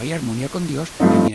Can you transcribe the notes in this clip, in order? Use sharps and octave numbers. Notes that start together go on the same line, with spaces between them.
G2 F3 A3 C4 D#4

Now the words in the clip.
hay armonía con Dios, también